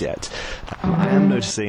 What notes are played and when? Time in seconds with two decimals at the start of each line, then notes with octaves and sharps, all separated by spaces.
0.84 F#3
0.91 E3
0.99 G3